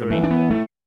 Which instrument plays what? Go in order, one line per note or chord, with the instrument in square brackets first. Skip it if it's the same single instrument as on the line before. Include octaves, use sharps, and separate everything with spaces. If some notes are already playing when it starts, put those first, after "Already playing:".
[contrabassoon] E3 [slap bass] A3
[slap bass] D4
B3
[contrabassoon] A2 [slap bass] A3